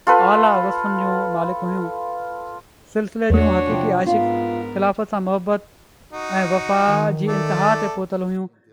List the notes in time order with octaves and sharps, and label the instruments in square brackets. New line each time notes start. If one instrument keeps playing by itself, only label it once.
[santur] F4 A4 B4
[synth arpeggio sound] E2 A3 [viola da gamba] D4 F#4 C#5
[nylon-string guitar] C3 F3
[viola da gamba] G#2 B3 A#4 [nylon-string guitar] F4
[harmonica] D#4 F#4
[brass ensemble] D#3
[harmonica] A3 A4 D5